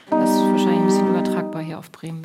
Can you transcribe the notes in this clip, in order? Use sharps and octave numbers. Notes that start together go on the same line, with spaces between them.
G3 B3 D#4